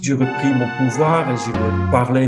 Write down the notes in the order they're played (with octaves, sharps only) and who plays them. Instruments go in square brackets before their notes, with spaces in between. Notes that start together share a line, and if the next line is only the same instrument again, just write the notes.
[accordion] A#2 F#5 A5
A#3 C4 G#4
[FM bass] F#2 [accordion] F4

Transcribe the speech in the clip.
j'ai repris mon pouvoir et je parlais